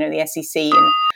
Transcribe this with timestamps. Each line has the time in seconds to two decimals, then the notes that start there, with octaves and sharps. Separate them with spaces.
0.72 D#6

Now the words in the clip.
know, the SEC and